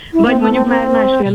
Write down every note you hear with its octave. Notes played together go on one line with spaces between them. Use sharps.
E4
C4
A3
C4
C4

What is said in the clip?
vagy mondjuk már másfél mhm.